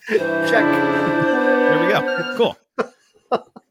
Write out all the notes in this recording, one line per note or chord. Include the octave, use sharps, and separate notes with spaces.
G2 E3 C5
F2 C#3 D4 E4
B3
F6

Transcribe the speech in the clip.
Check. There we go. Cool.